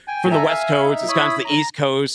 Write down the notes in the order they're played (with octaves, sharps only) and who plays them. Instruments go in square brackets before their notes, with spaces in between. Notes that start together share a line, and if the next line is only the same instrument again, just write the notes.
[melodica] G5 G#5
A4 E5 G#5 A#5
E5 F5 G#5
D#4 E5
E4 C#5 B5 D#6
A#5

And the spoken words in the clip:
from the West Coast. It's gone to the East Coast.